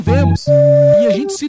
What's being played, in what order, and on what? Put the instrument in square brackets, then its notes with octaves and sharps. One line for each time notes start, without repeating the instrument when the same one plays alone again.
[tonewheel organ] F#2 E3 G#5
[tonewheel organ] C#3 [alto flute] D5
[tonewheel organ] G4